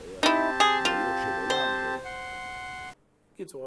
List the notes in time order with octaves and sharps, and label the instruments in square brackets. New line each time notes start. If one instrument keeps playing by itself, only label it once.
[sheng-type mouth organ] C4 G4 A5 [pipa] D#4 E4
[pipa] G#4
F4
C5
[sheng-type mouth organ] F#5 C6